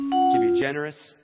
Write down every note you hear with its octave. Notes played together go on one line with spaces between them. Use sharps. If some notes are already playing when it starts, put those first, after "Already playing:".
Already playing: C#4
F4 F#5
F4